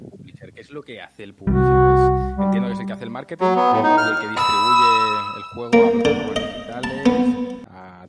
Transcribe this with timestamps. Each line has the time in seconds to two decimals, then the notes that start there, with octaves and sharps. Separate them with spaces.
1.47 C2 G3 F#4
2.37 G3
3.41 F#3
3.56 B3
3.72 A2
3.83 D#4
3.97 F6
4.37 B5 D#6 E6
5.73 A#3
6.05 D3
6.36 D#5
6.84 A5
7.06 B3